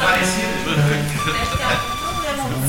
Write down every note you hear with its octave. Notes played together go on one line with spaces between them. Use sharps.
F#3
D3
D6